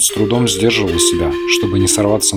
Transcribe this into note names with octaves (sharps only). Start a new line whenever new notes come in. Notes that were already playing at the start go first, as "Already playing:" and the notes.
G#4
G4
A#4
A#4
F4
G4
G4
F4
F4
F4
F4
F4
D#4
G4